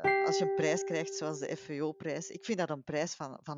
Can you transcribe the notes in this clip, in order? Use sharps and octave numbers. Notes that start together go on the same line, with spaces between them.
G4 C7